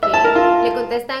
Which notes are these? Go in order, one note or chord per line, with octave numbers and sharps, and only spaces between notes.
E5
A5
A#4
F4